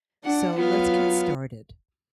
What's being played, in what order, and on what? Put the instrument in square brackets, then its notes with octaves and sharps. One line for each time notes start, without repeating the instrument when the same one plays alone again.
[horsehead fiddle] D4 [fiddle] F#5
[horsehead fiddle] F#3 F4 [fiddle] B3 F5